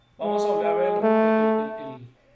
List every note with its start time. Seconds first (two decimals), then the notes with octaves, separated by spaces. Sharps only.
0.24 G#3
0.63 G#3
1.02 A3